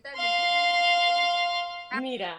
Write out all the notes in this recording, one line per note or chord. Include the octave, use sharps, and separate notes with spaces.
F5 C6